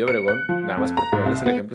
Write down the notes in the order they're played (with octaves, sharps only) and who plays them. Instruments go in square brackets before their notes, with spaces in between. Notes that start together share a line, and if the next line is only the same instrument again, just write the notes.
[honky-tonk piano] C#7
F#6
F3
F2
A#5
G#2
C2
B3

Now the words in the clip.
de Obregón, nada más por ponerles el ejemplo,